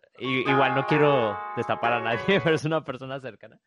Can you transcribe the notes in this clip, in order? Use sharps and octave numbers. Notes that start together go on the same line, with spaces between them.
C#6
G#3 F4 G5 D#6
G#3 A#3 F#4 A4
F#4 G#4 C#5
B4 C#5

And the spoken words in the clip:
igual no quiero destapar a nadie, pero es una persona cercana.